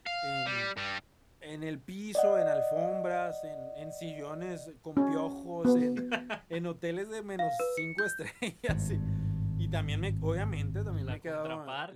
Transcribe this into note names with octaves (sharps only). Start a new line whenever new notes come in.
F5
G3
G2 G3
D5 D#5 F#5
C#4
B3
F5
B4
C#7
G6
G#1 G2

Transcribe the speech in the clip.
en en el piso, en alfombras, en, en sillones con piojos, en, en, hoteles de menos cinco estrellas. Y, y también me, obviamente, también la me he quedado. Contraparte.